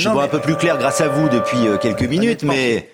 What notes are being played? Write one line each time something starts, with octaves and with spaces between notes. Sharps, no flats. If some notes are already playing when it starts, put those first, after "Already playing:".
A2 D5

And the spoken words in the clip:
Je vois un peu plus clair grâce à vous depuis euh, quelques minutes, mais...